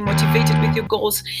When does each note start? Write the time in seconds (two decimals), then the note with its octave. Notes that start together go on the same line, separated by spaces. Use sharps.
0.06 D#2